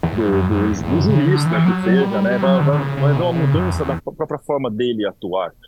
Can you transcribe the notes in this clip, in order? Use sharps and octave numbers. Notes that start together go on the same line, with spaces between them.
E2
F#2
F#2
F#2
E2
E2
F#2
C#3
D3
E3
F#3
G3
G3
F#3
D3
D3
C#3
C#3
B2
C#3
F#2
E2